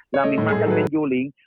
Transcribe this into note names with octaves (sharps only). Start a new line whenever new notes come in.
C#5
A3 D#5
A2
A2 G#4
A4
F#3 B4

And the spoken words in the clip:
la misma Carmen Yulín.